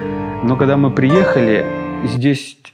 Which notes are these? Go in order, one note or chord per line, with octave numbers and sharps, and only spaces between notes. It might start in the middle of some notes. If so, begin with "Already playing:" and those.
Already playing: A1 G2 D3 A3 A#4
D5
E2 D3 F3 C5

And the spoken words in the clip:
Но когда мы приехали, здесь